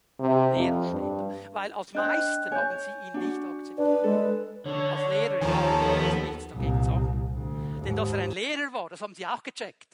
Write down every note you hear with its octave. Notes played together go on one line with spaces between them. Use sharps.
C3
F2
G2
D4 C5 D#5 G5 F#6
C#5 G#5 G6
D4 F#4
D4 B4 D5
G#3 A4
D3 D4 C#5
D#2 D#3 F3 A4 G#5 A#5
B3
C2 A#2
D2
D#2 G#2